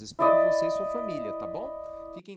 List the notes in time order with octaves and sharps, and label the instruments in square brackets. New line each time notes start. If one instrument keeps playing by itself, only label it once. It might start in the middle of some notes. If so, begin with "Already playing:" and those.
[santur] E4 D5 D#5